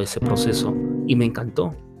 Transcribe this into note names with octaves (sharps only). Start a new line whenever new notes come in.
B2 D3 A#3